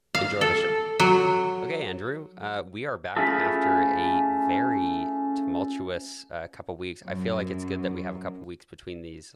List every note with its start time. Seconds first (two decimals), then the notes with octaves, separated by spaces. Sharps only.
0.15 F5
0.41 A4
0.99 F#3
3.16 A3 C#4 E4 F4 G#4 A4
7.05 F#2